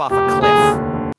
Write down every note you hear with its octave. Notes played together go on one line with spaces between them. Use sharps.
F1 G4
D#2 D3
F1 G#4
D#2 D3
F1
D3